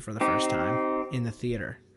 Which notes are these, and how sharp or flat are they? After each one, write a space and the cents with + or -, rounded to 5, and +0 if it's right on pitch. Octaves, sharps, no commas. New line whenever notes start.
C4 +0 D#4 +0 G4 -25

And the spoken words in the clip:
for the first time in the theater